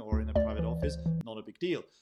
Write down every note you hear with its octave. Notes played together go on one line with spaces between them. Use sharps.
D2
D2 D5
E3
D2 C5
E3